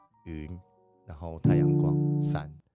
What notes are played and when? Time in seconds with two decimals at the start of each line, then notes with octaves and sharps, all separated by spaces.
1.45 D3 F3